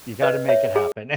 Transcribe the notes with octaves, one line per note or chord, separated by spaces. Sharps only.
B4 D#5
C#5 E5
G#4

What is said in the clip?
You got to make it happen.